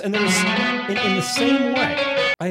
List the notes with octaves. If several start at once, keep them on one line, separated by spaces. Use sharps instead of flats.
G#3
F#3
G#3
A3
B3
B3
C#4
D4
C#4
B3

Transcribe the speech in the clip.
and there's, in, in the same way, I